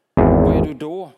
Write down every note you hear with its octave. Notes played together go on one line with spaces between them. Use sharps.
G#1 E2